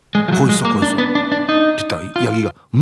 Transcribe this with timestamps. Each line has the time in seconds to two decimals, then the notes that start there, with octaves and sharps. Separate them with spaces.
0.15 G#3
0.28 F3
0.32 F#3
0.49 G#3
0.65 A#3
0.82 D4
0.98 B3
1.15 D4
1.32 D4
1.49 D#4
2.16 F4